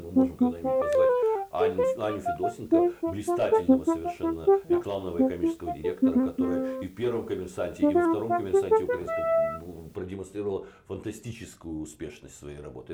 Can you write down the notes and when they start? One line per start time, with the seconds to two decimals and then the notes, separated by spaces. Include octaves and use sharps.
0.16 C4
0.40 B3
0.64 C4
0.82 D5
0.95 C5
1.09 B4
1.23 A4
1.35 G4
1.60 A4
1.78 B4
1.83 C5
2.08 D5
2.25 F5
2.43 F5
2.72 E4
2.79 F4
3.03 E4
3.27 F4
3.52 A4
3.68 C4
3.87 E4
4.04 F4
4.22 E4
4.47 G4
4.70 F4
5.19 C4
5.43 E4
5.66 F4
5.84 A4
6.02 C4
6.15 B3
6.20 C4
6.38 C4
7.82 D4
7.95 F4
8.05 E4
8.29 F4
8.53 G4
8.71 A4
8.88 B4
9.07 E5